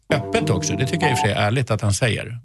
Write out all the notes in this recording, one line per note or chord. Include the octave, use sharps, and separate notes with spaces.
G2
D#3
G2
F#5 A5